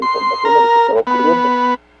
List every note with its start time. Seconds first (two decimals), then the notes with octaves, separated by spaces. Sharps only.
0.02 C6
0.45 A#4
1.07 B3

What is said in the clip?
información de lo que estaba ocurriendo.